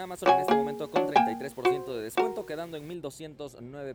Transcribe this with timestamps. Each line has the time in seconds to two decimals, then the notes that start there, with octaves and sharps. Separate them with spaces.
0.26 F#3 F#4 G#5
0.48 A#3 G#4
0.96 F#3 D4
1.16 A#3 G5 G#5
1.65 F#4 C5
2.17 F#4 A#4